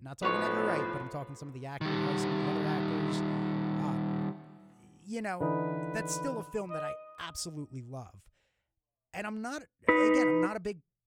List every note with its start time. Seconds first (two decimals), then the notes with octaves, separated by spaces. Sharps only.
0.22 B1 A2 F3 B4 C#5
1.81 D#3 G3
5.41 D3 E3 D#4 B4
6.70 D#5
9.89 D#4 B4